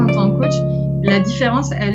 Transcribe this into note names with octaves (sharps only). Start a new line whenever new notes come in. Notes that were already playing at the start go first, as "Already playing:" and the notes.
Already playing: C#2 C#3 F3 A3 C#4
D5
D#5
D5
C#5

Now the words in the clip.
en tant que coach. La différence, elle